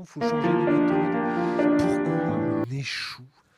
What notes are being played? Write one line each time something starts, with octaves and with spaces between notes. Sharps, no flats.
A#3
F3
D4
G4
A#3
F3
D4
G4
E3
A2